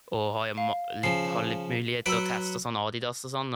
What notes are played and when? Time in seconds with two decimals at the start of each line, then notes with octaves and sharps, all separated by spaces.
0.58 F5
1.03 C#3 F3 C7
2.06 F#3 B4 F#5 E6 D7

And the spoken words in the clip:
Og har, litt, har litt mulighet til å teste sånn Adidas og sånn.